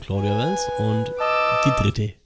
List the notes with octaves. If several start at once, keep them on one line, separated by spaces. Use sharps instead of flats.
B4 G#5
D#5 A5 D6 E6